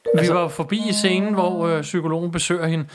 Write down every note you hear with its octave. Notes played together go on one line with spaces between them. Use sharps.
A#4 B4 D5
G#3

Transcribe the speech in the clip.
Altså, vi var forbi i scenen, hvor øh, psykologen besøger hende.